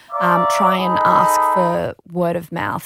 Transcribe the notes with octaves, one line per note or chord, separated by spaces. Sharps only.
D5 E5 F5 A#5 C#6 D6
D#4 G#4 A4 C5 D#5 B5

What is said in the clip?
um, try and ask for word of mouth.